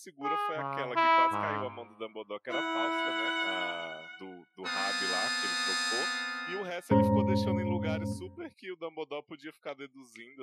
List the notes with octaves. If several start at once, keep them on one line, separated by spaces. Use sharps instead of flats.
G#4
C#3
E4
G#2
E4 F#5
B3 C4 F5 A5 D#6
F#2 A2 G#3 C#4 C5 A#5